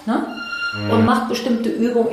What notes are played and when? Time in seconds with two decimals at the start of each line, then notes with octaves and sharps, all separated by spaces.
0.25 F6
0.72 G#2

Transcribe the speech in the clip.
ne? und macht bestimmte Übungen.